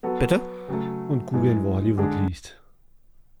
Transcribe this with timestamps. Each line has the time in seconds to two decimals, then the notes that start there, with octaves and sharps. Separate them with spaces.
0.03 F#3 B3 F#4 A4
0.68 C#3 F#3 A3
1.34 F#2 E3 G#3
1.98 D3 G#3 D4 G#4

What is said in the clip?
Bitte? Und googeln, wo Hollywood liegt.